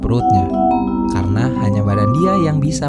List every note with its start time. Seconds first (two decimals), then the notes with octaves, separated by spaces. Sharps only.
0.20 E4 F#5
0.37 B3
0.50 E5
0.54 E4 F#5
0.71 B3 A#5
0.88 E4
1.05 B3
1.22 E4
1.39 B3
1.56 G3 B5
1.73 G3 C#6
1.90 B3 D6
2.07 E4 D6
2.18 D6
2.24 G3 C#6
2.41 G3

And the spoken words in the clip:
perutnya, karena hanya badan dia yang bisa